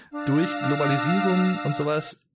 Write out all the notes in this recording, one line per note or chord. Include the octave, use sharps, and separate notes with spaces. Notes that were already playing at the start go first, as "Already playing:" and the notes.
D4 F5 E6 A#6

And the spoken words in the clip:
durch Globalisierung und sowas.